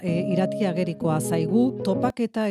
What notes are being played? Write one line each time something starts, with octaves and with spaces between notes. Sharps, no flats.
C#3 G#3 C#4 D#5
D#5
B2 G#3 B3 B4
G#4
F#4
G#4
B4
C#5
B2 G#3 C#4 D#5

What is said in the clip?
e, iratia gerikoa zaigu, topaketa